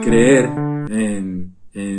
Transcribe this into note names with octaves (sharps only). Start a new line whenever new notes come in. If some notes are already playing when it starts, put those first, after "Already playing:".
Already playing: A3
D3
D4
D3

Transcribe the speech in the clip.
creer en,